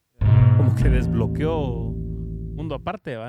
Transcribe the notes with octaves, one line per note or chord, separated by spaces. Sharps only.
G#2 B2
A1 D#2